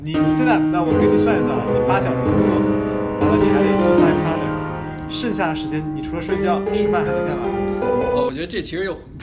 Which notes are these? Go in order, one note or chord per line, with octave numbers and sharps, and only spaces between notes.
D#3 D#4
B3
G#2 G#3
B2 B3
G#3
B2 B3
C3 C4
B2 B3
G#2 G#3
G3
G#2 G#3
G#2 G#3
G3 G4
G3 G4
F3 F4
D#3 D#4
G3 G4
G#3 G#4
F3 F4
G3 G4
B3 B4
B3 B4